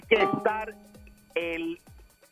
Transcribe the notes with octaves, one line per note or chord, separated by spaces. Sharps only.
G#3 G4